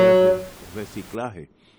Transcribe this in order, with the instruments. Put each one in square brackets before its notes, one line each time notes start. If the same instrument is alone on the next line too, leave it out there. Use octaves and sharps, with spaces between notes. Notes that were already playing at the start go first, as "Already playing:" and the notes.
Already playing: [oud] F#3